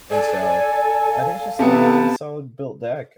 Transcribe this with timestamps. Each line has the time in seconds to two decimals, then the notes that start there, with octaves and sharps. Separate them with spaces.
0.11 A4 D5 G#5
1.11 F5
1.59 C3 B3 A4 A5